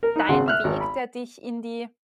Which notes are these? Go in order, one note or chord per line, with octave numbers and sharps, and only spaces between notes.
A#4
D#4 F#6
G#1 C#3 F#5 C6
E5 F6 F#6
G#1
B5